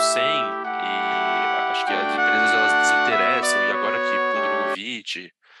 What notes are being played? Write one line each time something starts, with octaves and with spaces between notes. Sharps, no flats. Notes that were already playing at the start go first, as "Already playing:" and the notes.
Already playing: A3 E4 G4 E5
A3 E4 G4 F#5
A3 D4 F#4 G5
F#5
B3 F#4 E5
D5
C#5
A3 D4 G4